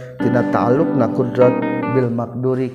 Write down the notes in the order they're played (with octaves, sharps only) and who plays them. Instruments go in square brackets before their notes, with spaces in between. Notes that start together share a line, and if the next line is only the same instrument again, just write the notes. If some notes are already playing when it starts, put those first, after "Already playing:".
[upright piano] D3 G3 B3 [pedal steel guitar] D4
[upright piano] D3 G3 B3
[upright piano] B2 G3 A#3 C#4 [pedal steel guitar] D#4
[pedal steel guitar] D#4
D4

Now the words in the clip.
tina ta'alluqna qudrat Bil makduri